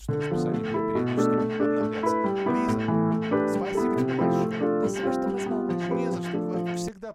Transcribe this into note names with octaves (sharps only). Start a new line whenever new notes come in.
D3
F3 B3
A3
E4 A4
B2
A3 D4 A4
A3
D4 A4
A3
E4 B4
G3
B3 E4 G4 B4
A2
E3 A3
A3
D4 G4 B4
G3
B3 E4 A4
C3
F3 A3 C4 E4
A3
D4 F4 A4
G3
C4 F4
G3
B3
F4
F3
C4 G4 B4
F3
A3 D4 A4
F3